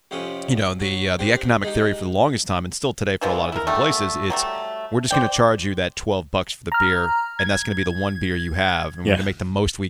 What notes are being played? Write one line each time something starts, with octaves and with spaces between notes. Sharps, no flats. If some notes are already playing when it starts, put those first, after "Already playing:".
F2 C3 C#4 D#6
F#3
C4 D4 G4
G#3 D#4 G4
E3 F3 G#3 B3
E4 A#4
D3 G3 A3
F#3 G3 A3
C5 D5 G5
A#5 F6
G#6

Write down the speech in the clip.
you know the uh, the economic theory for the longest time, and still today for a lot of different places, it's we're just going to charge you that twelve bucks for the beer, and that's going to be the one beer you have, and we're going to make the most we